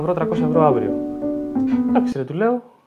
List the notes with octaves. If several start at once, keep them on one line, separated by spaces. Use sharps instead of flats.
A3
B3
D4
F#4
D4
D4
C4
B3
B3